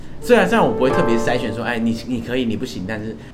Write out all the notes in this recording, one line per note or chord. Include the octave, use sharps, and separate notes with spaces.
G2 A4
A#2 C5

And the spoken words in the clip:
虽然虽然我不会特别筛选说，哎，你你可以，你不行，但是